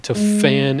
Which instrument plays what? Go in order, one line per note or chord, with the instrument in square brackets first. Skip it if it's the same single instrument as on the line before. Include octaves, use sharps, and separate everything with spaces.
[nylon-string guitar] G#3